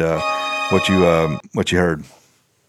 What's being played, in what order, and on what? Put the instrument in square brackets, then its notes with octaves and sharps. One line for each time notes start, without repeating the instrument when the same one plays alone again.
[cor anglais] C#4 [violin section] D#5 D#6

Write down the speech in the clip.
uh, what you um, what you heard.